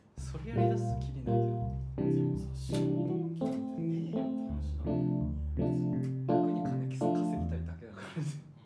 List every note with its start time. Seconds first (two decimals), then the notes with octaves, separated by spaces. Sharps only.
0.18 C2
0.54 A#2 G3 A#3 F4
0.90 C2
1.26 A#2 G3 A#3 F4
1.61 C2
1.98 C3 E3 G3 D4
2.34 C2
2.69 C3 E3 G3 D4
3.05 E3
3.41 A3 C4
3.78 E3
4.13 A3 C4
4.49 D2
4.85 C3 F3 A3 D4
5.21 D2
5.57 C3 F3 A3 D4
5.93 C3
6.29 F3 A3 D4 F4
6.65 C3
7.01 F3 A3 D4 F4
7.37 E2